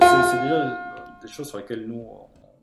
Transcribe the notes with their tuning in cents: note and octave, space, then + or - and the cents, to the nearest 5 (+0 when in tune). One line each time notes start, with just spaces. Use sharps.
F4 +30